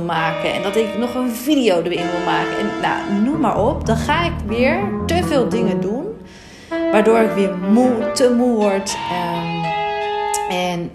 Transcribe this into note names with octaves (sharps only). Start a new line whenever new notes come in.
D#4 D5
E4 A4 F5
D3
D#1
D#2
D2
D#1
A#2
G#3
F2
E3
F#3
E4
F#2
D4
G3
A#2
D4
A5
A#3 E4 A#5
G#4 G#5
E5
A5